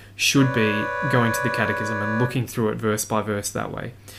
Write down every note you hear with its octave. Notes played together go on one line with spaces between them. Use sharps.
B4 C#5 D5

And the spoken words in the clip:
should be going to the Catechism and looking through it verse by verse that way.